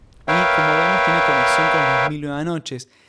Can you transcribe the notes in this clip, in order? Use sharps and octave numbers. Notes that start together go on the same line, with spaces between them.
A#4 B4 C#5 E5 F5 G5